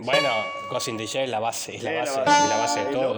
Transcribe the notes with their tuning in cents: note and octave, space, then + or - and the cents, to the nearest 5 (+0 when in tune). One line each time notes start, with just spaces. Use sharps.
C#5 +30
D4 -20